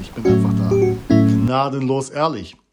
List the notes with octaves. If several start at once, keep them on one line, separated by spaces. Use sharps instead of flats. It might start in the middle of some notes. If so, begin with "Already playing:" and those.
A2 F#3 A3 C#4 F#4
G4
F#4
A2 F#3 A3 C#4 E4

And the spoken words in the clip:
Ich bin einfach da gnadenlos ehrlich.